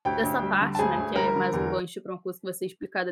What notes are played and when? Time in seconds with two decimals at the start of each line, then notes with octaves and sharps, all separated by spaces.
0.05 D2 G4 G5
0.24 D2
0.42 G3
0.61 D3
0.75 A5
0.79 D2 G#4 G#5
0.97 D2
1.16 G3 A#4 A#5
1.35 D3
1.53 E2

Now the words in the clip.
dessa parte, né, que é mais um gancho para uma coisa que vai ser explicada